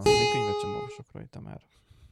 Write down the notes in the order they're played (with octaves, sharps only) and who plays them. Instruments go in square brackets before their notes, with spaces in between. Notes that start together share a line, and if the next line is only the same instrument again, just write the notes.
[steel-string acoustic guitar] G#4